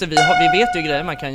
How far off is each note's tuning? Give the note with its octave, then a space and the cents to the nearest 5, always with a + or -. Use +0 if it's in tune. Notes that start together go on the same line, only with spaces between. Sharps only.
F#5 -30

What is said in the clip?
det, vi, har, vi vet ju grejer man kan